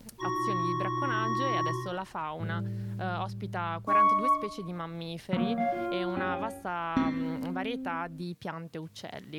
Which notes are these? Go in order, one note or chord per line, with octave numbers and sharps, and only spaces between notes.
B2 D#4 F4 C#6 A#6
A2 G3
D4 D#5 C#6
F#3 A#3
C#5 F5
F4
F#2 C#4 G4
C4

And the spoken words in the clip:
azioni di bracconaggio e adesso la fauna eh, ospita 42 specie di mammiferi e una vasta mh, varietà di piante e uccelli.